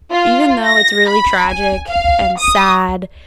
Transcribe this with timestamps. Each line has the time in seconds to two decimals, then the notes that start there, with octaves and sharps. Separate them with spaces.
0.12 F4
0.65 A#6
1.09 B5
1.49 G#5
1.89 F5
2.40 D#6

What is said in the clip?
even though it's really tragic and sad